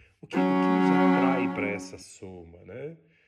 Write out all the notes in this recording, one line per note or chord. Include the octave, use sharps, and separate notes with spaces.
F#3 C#4